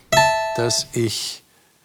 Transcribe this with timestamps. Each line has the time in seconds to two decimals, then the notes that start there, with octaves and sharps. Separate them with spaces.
0.13 E5 A5